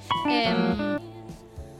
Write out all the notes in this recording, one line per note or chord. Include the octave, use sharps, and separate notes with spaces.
B5 C#6
D4 A5
F3 F#3 A#3
D4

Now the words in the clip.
Em,